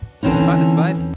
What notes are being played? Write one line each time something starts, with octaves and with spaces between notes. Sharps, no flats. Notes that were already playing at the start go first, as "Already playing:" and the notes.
D3 E3 C4 C#4 D#4